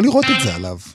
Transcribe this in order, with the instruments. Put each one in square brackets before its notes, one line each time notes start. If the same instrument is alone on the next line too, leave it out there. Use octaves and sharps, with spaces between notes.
[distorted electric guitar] C4